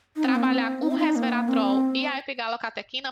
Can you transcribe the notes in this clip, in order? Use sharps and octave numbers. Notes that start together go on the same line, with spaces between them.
D#4
C4
A#3
C4
D#4
C4
D#4
A#3
C4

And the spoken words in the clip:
trabalhar com o resveratrol e a epigalocatequina